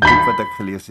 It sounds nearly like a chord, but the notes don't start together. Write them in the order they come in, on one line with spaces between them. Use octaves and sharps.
G6 B5 B6